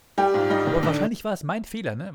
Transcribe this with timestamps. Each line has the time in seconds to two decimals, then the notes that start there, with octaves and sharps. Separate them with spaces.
0.18 G3 G4
0.34 G#2 F4
0.50 G3 D#4
0.67 D#3
0.83 D3 D4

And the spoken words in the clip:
Aber wahrscheinlich war es mein Fehler, ne?